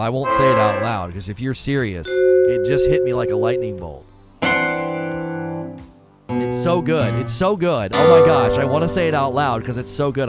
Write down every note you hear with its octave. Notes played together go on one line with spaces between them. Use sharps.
A2 C4 E4 C5
F#4 C5
E3 C4 D4 F#5 C6
B2
A#2
G2 B3 D4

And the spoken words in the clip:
I won't say it out loud because if you're serious, it just hit me like a lightning bolt. It's so good. It's so good. Oh my gosh. I want to say it out loud because it's so good.